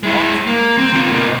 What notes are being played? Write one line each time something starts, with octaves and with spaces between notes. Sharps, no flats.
G#3 E4
A#3
C4
D3 F4
B2 A#3